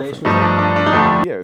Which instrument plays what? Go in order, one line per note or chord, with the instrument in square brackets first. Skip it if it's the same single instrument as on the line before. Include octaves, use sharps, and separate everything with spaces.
[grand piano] G2 F3 A3 D#4
D4
D4
D4
D#4
F2 D3 F3 A3 D4